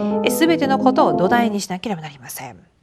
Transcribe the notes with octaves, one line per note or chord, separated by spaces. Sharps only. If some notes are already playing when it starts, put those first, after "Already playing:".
Already playing: G#3
A4
B3
E3
G#3
C4
F4
A3
G#3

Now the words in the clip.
すべてのことを土台にしなければなりません。